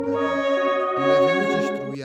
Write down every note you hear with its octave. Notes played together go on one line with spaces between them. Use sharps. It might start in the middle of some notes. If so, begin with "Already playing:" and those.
Already playing: C#4 A#4
C#5 D#5
F#4
C#4 C#5
G#3